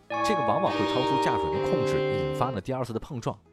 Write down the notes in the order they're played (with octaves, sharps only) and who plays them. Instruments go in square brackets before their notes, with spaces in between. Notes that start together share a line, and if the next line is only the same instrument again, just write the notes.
[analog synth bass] A2 [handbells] D5 G#5 C#6
[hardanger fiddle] D#4 A#4 [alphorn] G4
[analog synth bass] D3 [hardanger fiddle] C4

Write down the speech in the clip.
这个往往会超出驾驶员的控制，引发呢第二次的碰撞。